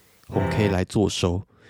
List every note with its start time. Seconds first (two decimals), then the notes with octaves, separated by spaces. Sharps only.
0.32 F2 C3 E3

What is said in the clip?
红 K 来做收。